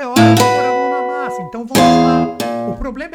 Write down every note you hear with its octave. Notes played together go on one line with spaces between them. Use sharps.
A2 E4 F5
F#4 B4
E2 G#4 C5 F5
A#2